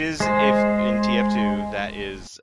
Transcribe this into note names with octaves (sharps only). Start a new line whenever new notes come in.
G#3 C5